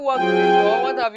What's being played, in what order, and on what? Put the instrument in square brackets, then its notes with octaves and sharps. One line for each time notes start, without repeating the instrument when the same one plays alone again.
[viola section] F#3 C4 F4 G#4 G5 G#5